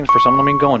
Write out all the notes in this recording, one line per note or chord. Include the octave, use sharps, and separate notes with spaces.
C#6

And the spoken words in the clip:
And for some, it'll mean going